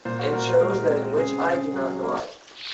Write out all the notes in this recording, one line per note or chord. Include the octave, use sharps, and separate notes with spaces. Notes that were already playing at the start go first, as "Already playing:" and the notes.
A#2 C5
F#4
A#2 A#4
C5
G#3 A#4
C4
C#3 G#4
C#3
F#3
A#3